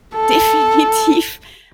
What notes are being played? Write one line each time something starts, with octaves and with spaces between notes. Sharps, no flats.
A4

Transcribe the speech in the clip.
definitiv